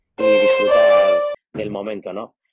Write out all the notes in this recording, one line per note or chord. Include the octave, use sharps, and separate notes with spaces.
C5
D5